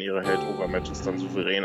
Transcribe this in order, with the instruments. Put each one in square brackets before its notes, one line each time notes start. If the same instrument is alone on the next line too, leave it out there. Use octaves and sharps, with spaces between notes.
[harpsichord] D2 D3 G4
[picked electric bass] D#1 A#1
G2 B2 C#4